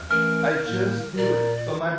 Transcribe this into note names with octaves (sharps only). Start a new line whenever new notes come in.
E3 A3 C#4 A#4 F6
A2 A#3 G6
A#2 A#4 D5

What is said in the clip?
it. I just do it. But my